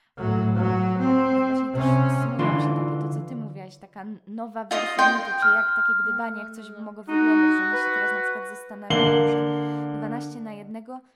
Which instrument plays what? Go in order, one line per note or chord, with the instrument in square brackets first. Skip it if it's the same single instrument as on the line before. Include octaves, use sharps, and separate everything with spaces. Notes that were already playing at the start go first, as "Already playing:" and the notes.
[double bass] A2 F#3
F#3
C4
C3 C#4
[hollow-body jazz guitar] D3 E3 D4 F4 C6
[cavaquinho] F4 D#5 D#6
G5 C6
[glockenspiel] F6
[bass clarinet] D#4 [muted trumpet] F#4
[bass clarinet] B4
[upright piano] D3 A#3 C7 F#7 G7